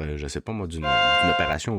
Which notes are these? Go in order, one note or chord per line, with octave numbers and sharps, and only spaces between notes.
C5 F5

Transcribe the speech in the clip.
euh, je sais pas moi, d'une, opération